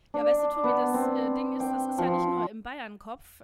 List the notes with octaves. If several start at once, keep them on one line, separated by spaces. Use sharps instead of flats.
D4
B3
C4
G5
F3